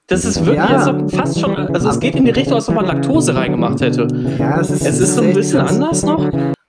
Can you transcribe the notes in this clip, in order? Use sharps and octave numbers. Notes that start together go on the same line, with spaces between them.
E2
F#2
E2 G2
C#3 E3
E3 G3
D3 F#3
D3 F#3
C#3 E3
E3 G3
E3 G3
D3 F#3
C#3 E3
B2 D3
A#2 C#3
C#3 E3
C#3 E3
B2 D3
B2 D3
C#3 E3
E3 G3
D3 F#3
C#3 E3
B2 D3
E3 G3
D3 F#3
E3 G3
A#2 C#3
B2 D3
C#3 E3
C#3 E3
D3 F#3
D3 F#3
C#3 E3
B2 D3
D3 F#3
D3 F#3
D3 F#3
D3 F#3
E3 G3
D3 F#3
C#3 E3